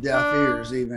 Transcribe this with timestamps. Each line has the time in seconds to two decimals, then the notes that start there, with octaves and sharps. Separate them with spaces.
0.13 D4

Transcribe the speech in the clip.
deaf ears, even